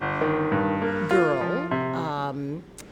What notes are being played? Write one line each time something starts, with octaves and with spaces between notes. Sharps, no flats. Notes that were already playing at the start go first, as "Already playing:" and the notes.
Already playing: G1
D#3
G2
A#3
F4
F3
C3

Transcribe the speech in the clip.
girl, um,